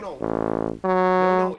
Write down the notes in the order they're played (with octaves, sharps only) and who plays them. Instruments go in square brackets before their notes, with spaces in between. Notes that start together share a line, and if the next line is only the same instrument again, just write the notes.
[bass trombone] A1
F#3